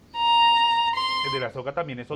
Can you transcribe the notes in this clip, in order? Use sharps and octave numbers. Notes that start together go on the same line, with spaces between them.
A#5
C6